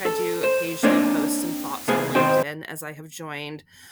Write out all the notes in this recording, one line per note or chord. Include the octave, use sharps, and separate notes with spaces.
A4
C5
A#3 C4 D4 D#4 C#5 D5
C3 B3 G#4 F5 G#5
D#3 C4 D#4 C5 G5